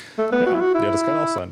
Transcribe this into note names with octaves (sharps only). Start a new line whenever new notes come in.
A3
B3
F#4
E4
F#4
E4